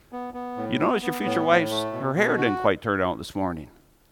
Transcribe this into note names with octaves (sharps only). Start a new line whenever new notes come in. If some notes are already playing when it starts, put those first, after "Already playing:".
B3
B3
A2
B3
B3
A2
A2
A3
B2
B2
F#4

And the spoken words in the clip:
you notice your future wife's, her hair didn't quite turn out this morning.